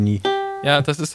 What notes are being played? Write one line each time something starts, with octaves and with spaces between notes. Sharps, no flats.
G4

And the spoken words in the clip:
nie. ja, das ist